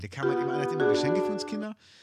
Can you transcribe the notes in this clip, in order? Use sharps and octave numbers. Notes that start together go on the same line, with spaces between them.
B3 F4 G4
B3
D4 F#4 G#4